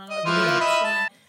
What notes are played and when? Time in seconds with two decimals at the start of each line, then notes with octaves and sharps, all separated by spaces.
0.10 D#5
0.25 E3 F3 F4
0.60 D#5 E5 B5
0.84 A5